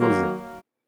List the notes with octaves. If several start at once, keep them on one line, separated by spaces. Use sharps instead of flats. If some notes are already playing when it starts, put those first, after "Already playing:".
Already playing: D#3 F#3 A#3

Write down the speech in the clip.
Coisa.